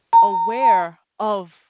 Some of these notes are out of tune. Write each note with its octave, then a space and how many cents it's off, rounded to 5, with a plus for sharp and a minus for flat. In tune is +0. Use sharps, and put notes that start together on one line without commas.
A#5 -25